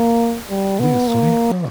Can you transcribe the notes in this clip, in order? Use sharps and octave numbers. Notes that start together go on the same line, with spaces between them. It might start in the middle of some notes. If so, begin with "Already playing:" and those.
Already playing: A#3
G3
B3
A#3